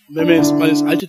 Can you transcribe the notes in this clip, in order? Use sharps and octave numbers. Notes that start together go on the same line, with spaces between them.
D4
E4
D3 D4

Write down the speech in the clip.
Und wenn wir jetzt mal ins Alte